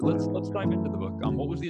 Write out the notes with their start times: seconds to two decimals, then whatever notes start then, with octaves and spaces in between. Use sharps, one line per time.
0.02 G#2 E3 B3 D#4 G#4
0.63 F#2 E3 A3 E4
1.23 D#2 C#3 F#3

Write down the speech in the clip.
let's 100%. let's dive into the book. Um, what was the